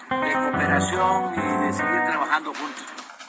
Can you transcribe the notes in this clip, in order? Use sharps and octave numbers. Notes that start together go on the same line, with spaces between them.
C4
D#4
C4
F#2 E3 G3 B3
B3
G2 F#3 A3 C4
B3 D#4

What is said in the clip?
de cooperación y de seguir trabajando juntos.